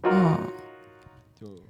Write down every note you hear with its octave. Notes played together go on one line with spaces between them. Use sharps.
F#3 D#4 F4 F#4 A#4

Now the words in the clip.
哦，就